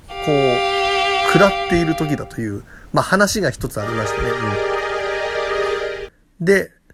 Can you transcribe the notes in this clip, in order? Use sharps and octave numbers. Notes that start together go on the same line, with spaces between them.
G4 F5
G4 G#4 A#4 D5 D#5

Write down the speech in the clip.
こう、食らっている時だという、まあ話が一つありましてね。うん。で、